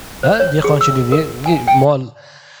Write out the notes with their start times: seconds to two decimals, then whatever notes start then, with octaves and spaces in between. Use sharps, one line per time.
0.23 C5
0.40 C#5
0.64 G#4
0.81 E6
1.12 A#4
1.46 G#5
1.68 G5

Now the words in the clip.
ha dehqonchilikdagi mol e,